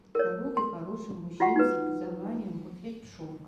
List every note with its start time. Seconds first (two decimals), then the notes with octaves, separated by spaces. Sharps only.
0.15 A#4 C#5
0.57 C6
1.40 F4 F#4 F#5 C#6
1.56 D#4 B4